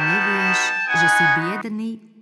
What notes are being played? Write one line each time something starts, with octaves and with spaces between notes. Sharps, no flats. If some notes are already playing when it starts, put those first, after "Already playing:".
Already playing: G3 B3 D#4 F#4 G5 A5
G5 A5
B3 D#4 F#4 F#5 G#5